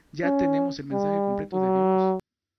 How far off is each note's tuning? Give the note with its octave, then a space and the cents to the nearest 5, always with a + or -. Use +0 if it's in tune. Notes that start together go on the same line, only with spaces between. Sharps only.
C#4 +10
G3 +30
F#3 +30